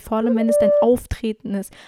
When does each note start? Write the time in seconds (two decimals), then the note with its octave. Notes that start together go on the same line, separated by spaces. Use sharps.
0.22 A4
0.28 C5
0.34 A4
0.40 D#5
0.46 D5